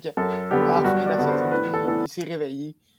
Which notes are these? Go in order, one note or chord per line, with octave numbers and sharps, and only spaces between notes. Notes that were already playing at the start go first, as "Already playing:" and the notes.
F#2 A4
D3 G3 B3 G4
A4
G4
G2 F#4
D5
D3 G3 B3
C5
A2 B4
A4
E3 B3 A4